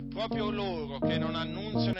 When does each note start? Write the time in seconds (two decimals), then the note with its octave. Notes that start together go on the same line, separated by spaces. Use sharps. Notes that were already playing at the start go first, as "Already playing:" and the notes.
Already playing: C#3 A#3 C#4
0.31 C#2 C#3 A#3
1.02 G#2 D#3 A#3 D#4
1.74 A#2 A#3 D#4